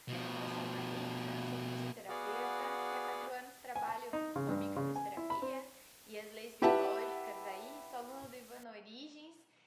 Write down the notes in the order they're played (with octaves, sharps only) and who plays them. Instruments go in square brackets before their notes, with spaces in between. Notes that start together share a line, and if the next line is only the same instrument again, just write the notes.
[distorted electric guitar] B2 F3
[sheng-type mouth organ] B3 F#4 G#4 D5 F5 F#5
[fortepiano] G#5
A5
D#4
C#3
G2
C#3
G#5
E4
B5
C4
[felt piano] E4 G4 B4 E5 F#5 A5